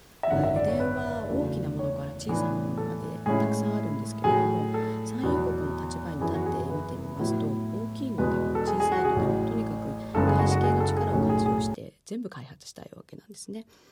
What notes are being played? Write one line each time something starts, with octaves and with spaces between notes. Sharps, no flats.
E5
G#1 F#2 D3 F#5
E5
D5
C#5
B4
E2 C#3 F#3 A3 D4
C#5
A2 E3 B3 D4
A4
A2 G#3 C#4 E4 G#4
A2 F#3 A3 G#4
A4
E2 B2 F#3 B3
F#2 E3 B3 E4 G#4
F#4
G#4
B4
A2 F#3 B3 E4
E2 B2 G#3 B4
A4
G#4
G#4
F#4
G#4
A1 A2 F#3
F#1 F#2 C#3 G#3 B3 A4
G#4
F#4
F#4
G#4
A4
G#4
B1 A2 F#3 A3 C#4
G#4
G#4